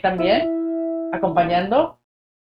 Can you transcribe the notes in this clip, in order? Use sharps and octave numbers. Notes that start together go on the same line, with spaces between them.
E4 A#4 E5
G3 A#3 D4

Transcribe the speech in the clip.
también, acompañando.